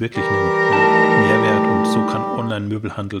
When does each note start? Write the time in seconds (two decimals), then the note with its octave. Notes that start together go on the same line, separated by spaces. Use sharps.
0.15 E3 G3 G4 A#4
0.73 A2 D#4 A5